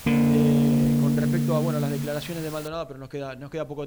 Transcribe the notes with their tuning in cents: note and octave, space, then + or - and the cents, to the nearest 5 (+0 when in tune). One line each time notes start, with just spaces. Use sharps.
D3 -25 A#3 +0